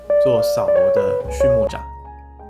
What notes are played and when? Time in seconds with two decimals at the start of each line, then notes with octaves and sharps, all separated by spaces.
0.10 D5
0.68 D5
0.76 C#5
0.97 B4
1.40 C#5